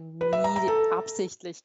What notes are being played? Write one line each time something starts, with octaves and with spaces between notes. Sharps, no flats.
B4
E5
A#5
A#5
A4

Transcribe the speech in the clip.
nie absichtlich